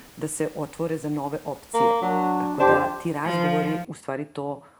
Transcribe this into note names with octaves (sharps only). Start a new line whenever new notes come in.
A#3
F#3 D4
F2 D4 G4 C5
F3